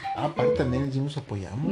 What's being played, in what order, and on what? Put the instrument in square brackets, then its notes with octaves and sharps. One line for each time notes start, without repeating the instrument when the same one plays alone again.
[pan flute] G5
E4
[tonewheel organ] A3 C6 [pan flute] B4
[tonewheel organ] E2 C#5 [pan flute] E4